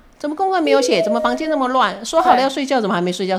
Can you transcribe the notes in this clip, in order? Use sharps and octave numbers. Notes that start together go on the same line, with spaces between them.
A4
B4
E5
D#5
D#5
F#5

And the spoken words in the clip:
怎么功课没有写？怎么房间那么乱？说好了要睡觉，怎么还没睡觉？